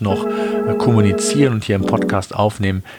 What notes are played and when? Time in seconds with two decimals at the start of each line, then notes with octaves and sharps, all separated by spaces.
0.10 G#3 A#3 G#4 E5
1.80 F#3 G#3 B3 D4